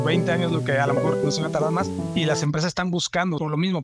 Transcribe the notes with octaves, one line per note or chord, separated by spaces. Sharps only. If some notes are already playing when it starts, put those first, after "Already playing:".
Already playing: B2 A4 C#5
G3
B2
B2
B2
G3 B4
C#5
G3 B4
G3
E3
G3 A4
F#2
E3
E3
A4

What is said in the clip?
20 años, lo que a lo mejor nos iba a tardar más. Y las empresas están buscando por lo mismo.